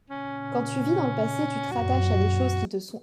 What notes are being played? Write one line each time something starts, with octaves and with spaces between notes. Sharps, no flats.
A#2 C#3 C#4
F#2 A#2 F#4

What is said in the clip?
Quand tu vis dans le passé, tu te rattaches à des choses qui te sont